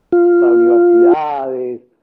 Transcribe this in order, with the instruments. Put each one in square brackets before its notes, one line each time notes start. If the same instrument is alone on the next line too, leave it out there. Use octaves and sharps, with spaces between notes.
[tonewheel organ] F4